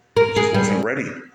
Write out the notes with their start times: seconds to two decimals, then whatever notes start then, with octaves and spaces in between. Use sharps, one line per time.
0.17 A#4
0.36 G#4
0.54 G3